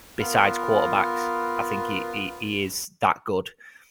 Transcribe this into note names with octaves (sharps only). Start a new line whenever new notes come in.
B3 F4 A#4